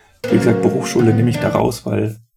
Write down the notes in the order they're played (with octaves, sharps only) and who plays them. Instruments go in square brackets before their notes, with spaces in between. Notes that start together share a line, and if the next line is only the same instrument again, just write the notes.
[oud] B3
[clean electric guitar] C#3 F#3 A3 C#4 [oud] A#3
[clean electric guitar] D#2 D3 F3 [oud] B3
[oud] D4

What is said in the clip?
Wie gesagt, Berufsschule nehme ich da raus, weil